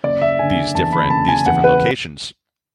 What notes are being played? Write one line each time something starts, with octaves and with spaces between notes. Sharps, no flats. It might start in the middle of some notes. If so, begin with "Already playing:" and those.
F#1 D5
E5
D3 G#5
E2 A5
B5
F#1 A5
G#5
E2 F#5
B4